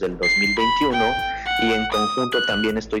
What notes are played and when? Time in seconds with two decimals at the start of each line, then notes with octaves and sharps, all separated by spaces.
0.23 C7
0.59 B5
0.92 G5
1.46 F#5
1.92 D#6
2.33 F#6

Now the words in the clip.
del 2021 y en conjunto también estoy